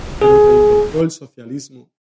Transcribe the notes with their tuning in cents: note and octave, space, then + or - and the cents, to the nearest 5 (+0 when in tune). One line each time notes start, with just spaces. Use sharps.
G#4 +15